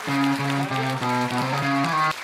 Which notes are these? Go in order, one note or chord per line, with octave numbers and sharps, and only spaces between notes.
C#3
C#3
C3
B2
B2
C3
C#3
C#3
E3
D#3